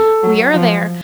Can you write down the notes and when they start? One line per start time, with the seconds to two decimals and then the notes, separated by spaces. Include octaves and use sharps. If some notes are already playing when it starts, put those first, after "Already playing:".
Already playing: A4
0.23 F#3
0.54 F3